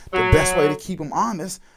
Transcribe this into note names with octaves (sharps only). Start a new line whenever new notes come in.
F#3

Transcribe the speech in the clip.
The best way to keep them honest